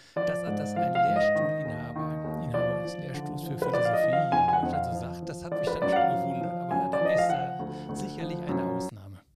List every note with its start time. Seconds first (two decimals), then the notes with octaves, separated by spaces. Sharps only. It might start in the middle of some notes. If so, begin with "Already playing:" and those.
0.16 F3 D5
0.47 G#2
0.76 F3 F5
0.95 F5
1.06 G#2
1.16 D#5
1.35 D#3
1.65 D#2
1.95 D#3
2.24 D#2
2.54 F3 D5
2.84 F3
3.14 D3
3.43 F3
3.62 B4
3.73 F3 D5
3.85 F5
3.93 D#5
4.04 F3
4.13 F5
4.32 F2 G#5
4.48 G#5
4.53 F#5
4.63 F2
4.73 F5
4.92 F3
5.22 F3
5.51 F3 D5
5.67 B4
5.82 F#2 D5
5.92 F#5
5.96 F5
6.11 F3
6.41 F3
6.71 F#2 G#5
6.93 D5
7.01 F3 D#5
7.18 F5
7.30 F3 F#5
7.59 D2
7.89 D2
8.20 F3
8.49 F#2